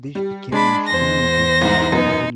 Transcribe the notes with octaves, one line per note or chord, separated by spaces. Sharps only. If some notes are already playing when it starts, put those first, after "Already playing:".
G3
G#3 D4 B5
E2 C5 A#6
C2 G#2
F#2 B3 D#4